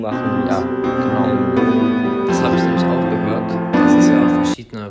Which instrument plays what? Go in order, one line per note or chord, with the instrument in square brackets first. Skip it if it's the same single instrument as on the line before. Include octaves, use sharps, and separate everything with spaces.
[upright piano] B2 C4
B2
G3
B2 C4
B2
G3
A2 B3
A2
G3
F2 C4
F3
F2
A2
A2
F3
F2 B3 D4
F3
F2